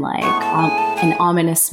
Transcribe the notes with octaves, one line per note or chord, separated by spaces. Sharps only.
A2 G#3 B3 C#6
A5
G#5
A5
G#5